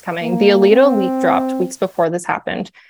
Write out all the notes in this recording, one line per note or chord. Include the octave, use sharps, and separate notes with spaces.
A#3
C4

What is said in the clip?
coming. The Alito leak dropped weeks before this happened.